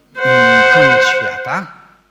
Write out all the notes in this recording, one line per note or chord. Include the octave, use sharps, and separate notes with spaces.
C5 F#5